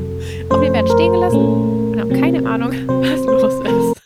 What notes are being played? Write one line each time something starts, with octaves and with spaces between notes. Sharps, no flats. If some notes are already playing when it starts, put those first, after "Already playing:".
Already playing: F2 C3 F#3 A4
F#2 F3 A3 C#4 C5
A#4
A#2 A3 C#4
C3 F#3 C4
C3 F#3 C4 C5
C5
C3 F3 A3 C4 A#4